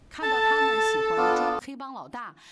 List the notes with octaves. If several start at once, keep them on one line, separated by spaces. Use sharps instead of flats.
A4 A5
B3 D4 F4